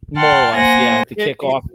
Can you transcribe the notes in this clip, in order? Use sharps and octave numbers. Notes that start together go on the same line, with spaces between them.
F#5 G5 A5 C6 F6
A#3 C5 F#5 G#5 A#6